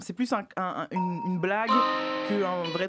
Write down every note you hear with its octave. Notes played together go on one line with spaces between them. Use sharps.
A#5
C4 D#4 C6 D#6 E6
B4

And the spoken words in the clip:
c'est plus un- un- un- une, blague qu'un vrai